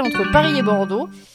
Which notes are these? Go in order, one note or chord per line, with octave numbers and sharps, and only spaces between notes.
D4
F#3
G3
D3
G3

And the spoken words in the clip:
entre Paris et Bordeaux